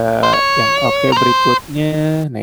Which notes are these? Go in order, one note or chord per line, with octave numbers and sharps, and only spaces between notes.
C5
C#5
A#4
C5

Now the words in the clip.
eh yang oke berikutnya, nah